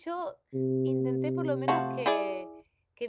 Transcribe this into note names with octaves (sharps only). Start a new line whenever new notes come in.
C3
F3 A3 F#4
E4 G#4 D5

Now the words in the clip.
yo intenté por lo menos que, que